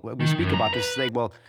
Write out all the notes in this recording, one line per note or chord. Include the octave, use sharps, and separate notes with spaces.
D#3
F#2
A#5
B4